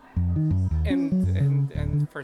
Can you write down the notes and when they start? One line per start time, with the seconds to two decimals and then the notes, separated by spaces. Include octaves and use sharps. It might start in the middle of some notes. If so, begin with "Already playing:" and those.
0.16 F2
0.36 D#3
0.51 F#2
0.71 D#2
0.90 C#4
1.12 F#3
1.23 F#2
1.40 C#3
1.75 D1
1.93 D3